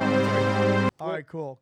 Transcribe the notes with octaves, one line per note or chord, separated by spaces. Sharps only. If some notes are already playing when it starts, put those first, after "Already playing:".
Already playing: G#2 G3 C4 C5